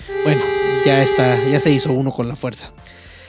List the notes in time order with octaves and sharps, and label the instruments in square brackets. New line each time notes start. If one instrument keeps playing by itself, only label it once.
[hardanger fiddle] G4 G#4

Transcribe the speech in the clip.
Bueno, ya está, ya se hizo uno con la fuerza.